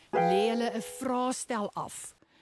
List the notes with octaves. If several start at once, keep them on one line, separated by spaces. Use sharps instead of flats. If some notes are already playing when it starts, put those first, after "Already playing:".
G#4 B4 F5 G5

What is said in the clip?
lê hulle 'n vraestel af.